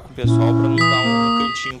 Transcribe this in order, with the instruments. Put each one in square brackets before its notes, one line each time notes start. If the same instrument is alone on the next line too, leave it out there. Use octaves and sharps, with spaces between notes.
[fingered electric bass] A#2 [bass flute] C#4 [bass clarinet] E4
[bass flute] E3 [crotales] D#6 B6
[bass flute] A#3